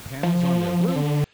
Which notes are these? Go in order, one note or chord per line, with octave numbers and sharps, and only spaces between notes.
F3
F3
D3